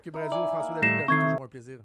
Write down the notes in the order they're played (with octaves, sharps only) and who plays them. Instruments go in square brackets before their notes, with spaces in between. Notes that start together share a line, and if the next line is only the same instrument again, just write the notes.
[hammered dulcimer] D#4 E4
[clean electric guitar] D5 [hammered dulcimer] G#5
[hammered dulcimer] A#3
[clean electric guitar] A2 G3 A3 [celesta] A#6 C7 E7
[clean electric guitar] D#3 C4 [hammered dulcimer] A3 [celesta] C#6 G#6 C7